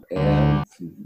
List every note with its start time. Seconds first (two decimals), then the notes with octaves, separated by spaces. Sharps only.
0.16 D2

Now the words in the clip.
and